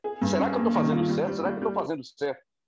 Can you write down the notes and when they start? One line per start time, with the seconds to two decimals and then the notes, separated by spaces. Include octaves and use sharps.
0.04 G#4
0.22 G2
0.38 C#4
0.57 A#3
0.74 D#3
0.91 F4
1.09 G3
1.27 G3
1.45 G3
1.62 G3